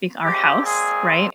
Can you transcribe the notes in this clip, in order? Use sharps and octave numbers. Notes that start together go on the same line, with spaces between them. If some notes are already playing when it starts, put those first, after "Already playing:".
A#2 G#3 C4 G4
G#4